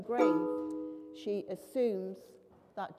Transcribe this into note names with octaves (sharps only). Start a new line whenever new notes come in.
D#4 G#4 B4 B5 D#6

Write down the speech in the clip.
grave, she assumes that